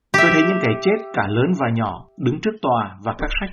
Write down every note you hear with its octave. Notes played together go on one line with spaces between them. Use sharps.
G4 E5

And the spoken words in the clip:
Tôi thấy những kẻ chết cả lớn và nhỏ đứng trước tòa và các sách